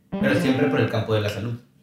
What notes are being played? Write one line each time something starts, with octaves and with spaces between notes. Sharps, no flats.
G3
G#3
D4
F3
C4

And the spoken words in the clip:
Pero siempre por el campo de la salud